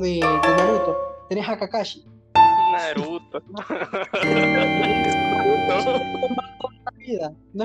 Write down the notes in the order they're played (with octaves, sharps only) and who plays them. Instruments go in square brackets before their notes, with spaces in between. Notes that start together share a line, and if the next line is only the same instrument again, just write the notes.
[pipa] A4 D5 [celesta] F5 C#6
[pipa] E4 A5 [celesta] C#5 C#6
[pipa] F3
[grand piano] A5
[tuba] F#2 [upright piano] D#3 G3 A#3 [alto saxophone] G5 [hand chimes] C7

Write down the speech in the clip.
de, de Naruto, tenés a Kakashi, Naruto. no.